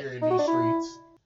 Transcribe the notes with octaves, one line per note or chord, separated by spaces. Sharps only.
D#4
F#4
D4
E4